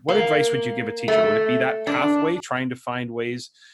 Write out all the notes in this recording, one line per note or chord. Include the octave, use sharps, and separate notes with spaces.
A#3
A3
D4